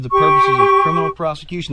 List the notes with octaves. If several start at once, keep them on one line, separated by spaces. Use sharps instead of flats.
G4 C#6